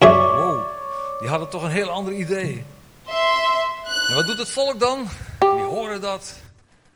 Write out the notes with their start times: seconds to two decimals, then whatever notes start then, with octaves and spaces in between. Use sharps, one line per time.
0.02 F#2 G#4 C#5 D5 E5
3.10 E5 C6
3.87 F#6
5.42 G4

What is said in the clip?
Wow, die hadden toch een heel ander idee. En wat doet het volk dan? Die horen dat.